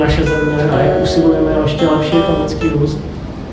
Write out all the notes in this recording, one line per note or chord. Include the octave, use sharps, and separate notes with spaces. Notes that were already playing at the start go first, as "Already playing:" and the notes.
B4
F#2
C4
G3
A4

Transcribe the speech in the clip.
naše země, a jak usilujeme o ještě lepší ekonomický růst.